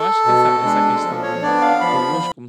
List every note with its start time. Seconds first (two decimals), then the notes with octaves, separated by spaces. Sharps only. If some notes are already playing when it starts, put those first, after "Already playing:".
Already playing: A4
0.25 B2
0.64 G#3 D4
1.03 F3
1.23 C#5
1.42 B3 D4 D5
1.61 F5
1.80 F3 B5